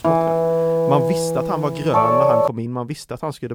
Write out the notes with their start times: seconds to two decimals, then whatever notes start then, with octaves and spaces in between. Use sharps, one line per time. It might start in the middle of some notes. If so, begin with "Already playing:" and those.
0.04 E3
1.94 A4 C#5 D5